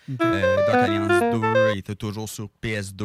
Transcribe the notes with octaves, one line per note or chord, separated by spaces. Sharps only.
E4
C5
D5
B3
E4
F4
A#3
A4
C5